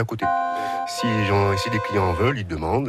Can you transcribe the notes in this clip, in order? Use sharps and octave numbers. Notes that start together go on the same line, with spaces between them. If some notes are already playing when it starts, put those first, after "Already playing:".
C4 F5 G5 C6 F#6
B4 C5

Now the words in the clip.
à côté. Si les, clients en veulent, ils demandent.